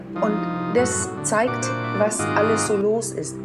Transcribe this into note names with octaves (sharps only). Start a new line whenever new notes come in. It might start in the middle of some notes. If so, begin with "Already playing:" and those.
F3 D#4
F#2 A2 F#4
D3
A#2 D4 F#4 D6
G#2 D#3 F4 F#4 D#5 D6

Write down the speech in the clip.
Und das zeigt, was alles so los ist.